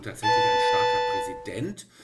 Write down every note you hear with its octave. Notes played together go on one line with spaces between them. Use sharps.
B4 A5